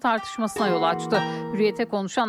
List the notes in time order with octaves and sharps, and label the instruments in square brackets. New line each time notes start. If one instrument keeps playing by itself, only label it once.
[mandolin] G4
[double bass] E3 A#3 [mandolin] F#4 F#5 C6 [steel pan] G#4
[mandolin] A#4 A#5 E6 [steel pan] G5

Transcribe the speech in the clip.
tartışmasına yol açtı. Hürriyet'e konuşan